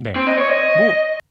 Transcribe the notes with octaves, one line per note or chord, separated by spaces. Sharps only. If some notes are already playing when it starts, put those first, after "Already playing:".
C4
D#5
C#5
D#5